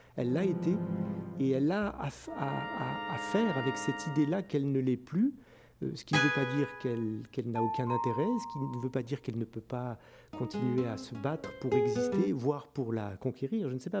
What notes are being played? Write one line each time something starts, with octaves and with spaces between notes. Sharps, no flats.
G#2 C3 E3 F3 G3 G#3
G#2 D3 D5 F5 A#5
G#4 B4 G#5
A5
A#5 C6
D#4
G#3
C4
C#4
C5
G#4
B3
G3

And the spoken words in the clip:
Elle l'a été, et elle a à faire avec cette idée-là qu'elle ne l'est plus, ce qui ne veut pas dire qu'elle n'a aucun intérêt, ce qui ne veut pas dire qu'elle ne peut pas continuer à se battre pour exister, voire pour la conquérir, je ne sais pas.